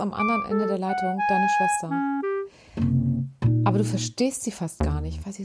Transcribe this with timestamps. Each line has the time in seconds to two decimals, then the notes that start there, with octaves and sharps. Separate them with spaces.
0.19 D6
0.51 A4
0.88 F#5
1.18 G#5
1.90 C#4
2.23 G4
2.77 F#1 C3
3.42 A#2 D#4
4.80 D#2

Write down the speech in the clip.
am anderen Ende der Leitung deine Schwester. Aber du verstehst sie fast gar nicht, weil sie